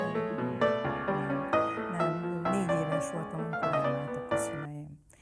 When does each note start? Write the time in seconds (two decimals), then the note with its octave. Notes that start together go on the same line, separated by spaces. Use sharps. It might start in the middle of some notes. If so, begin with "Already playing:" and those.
Already playing: G#3 C#5
0.15 A3
0.38 B2
0.61 A3 D5
0.85 C#2
1.08 G3
1.30 C#4
1.53 A1 D#5
1.77 A3
1.99 F3 E5
2.23 F3
2.45 C2 E5
2.69 C2 D5
2.92 C#4 D5
3.15 G#3
3.38 A3
3.53 F5
3.62 C2 E5
3.73 D#5
3.84 B3 D5
4.08 B3
4.31 A1 D5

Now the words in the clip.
annak idején? Nem, nem. Négy éves voltam, amikor elváltak a szüleim.